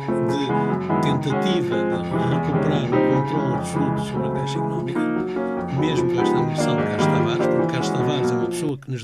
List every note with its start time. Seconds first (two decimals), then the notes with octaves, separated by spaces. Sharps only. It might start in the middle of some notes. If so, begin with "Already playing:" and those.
Already playing: C#3
0.08 F3 A3 C4
0.29 C#3
0.49 E3 G#3 B3
0.69 F#2
0.89 D#3 G#3 B3 E4
1.09 D#3
1.30 G#3 C#4 F#4
1.51 F3
1.71 G#3 C4
1.91 F2
2.11 C3 E3 G#3
2.32 E2
2.52 C3 D#3 G#3 C#4
2.72 A#2
2.92 G3 C4 D#4 G4
3.13 C#3
3.33 E3 G#3 C#4
3.53 F2
3.74 C#3 E3 G#3
3.94 C#2
4.14 C#3 F#3 A3 C4
4.34 C#3
4.55 E3 G#3
4.75 F3
4.95 A#3 D#4
5.16 F#3
5.36 A#3 C#4
5.56 F2
5.77 C#3 F#3 B3 D#4
5.97 F3
6.18 G#3 B3 D#4 G4
6.37 D#3
6.58 F#3 A#3 D4
6.78 G#2
6.98 D#3 G3 A#3
7.19 F3
7.39 A#3 D4 G4 C5
7.59 E3
7.80 G#3 C#4 F#4
8.00 B2
8.20 F#3 A#3
8.41 F3